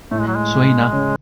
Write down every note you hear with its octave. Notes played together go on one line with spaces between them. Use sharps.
A2 A3
G#3
F#3
G#3
C#3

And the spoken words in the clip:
所以呢，